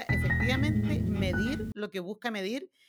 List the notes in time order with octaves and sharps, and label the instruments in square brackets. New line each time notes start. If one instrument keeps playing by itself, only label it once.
[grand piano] E1 B6
E1
A#6
A2 B6
A2
G#3
E2
F#3
G1
A3 F#6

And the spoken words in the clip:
efectivamente medir lo que busca medir